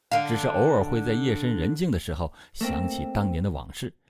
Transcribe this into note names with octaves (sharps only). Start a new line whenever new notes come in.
D3 F5
A3 A#3 C4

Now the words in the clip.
只是偶尔会在夜深人静的时候想起当年的往事。